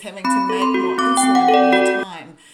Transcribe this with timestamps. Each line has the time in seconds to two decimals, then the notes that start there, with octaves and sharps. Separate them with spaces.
0.24 C4 B5
0.49 A4
0.62 C6
0.74 F#4
0.98 C4 D6
1.17 G5
1.23 C4
1.35 F#5
1.49 A4
1.54 D5
1.72 F#4 D5